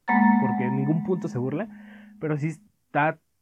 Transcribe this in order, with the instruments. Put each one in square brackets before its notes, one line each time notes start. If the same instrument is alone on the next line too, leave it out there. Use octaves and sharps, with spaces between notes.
[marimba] G#3 A#3 B3 F#5 A#5 A6